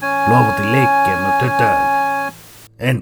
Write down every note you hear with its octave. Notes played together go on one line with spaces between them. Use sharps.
C#4 G#5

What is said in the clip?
Luovutin liikkeen minun tytölle. En